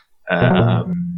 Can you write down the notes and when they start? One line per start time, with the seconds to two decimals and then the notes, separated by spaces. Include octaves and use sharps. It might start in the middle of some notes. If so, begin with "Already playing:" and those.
0.42 B2
0.50 F#3
0.59 A#2